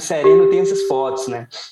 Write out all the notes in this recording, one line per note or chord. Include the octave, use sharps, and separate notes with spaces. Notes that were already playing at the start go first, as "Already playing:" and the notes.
G4